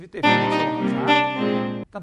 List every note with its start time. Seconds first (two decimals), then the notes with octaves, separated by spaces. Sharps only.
0.23 A#2 G3 C4 D4 D#4
0.51 D#4
0.79 C3 G3 A#3
1.07 D4
1.36 A#2 G#3 C4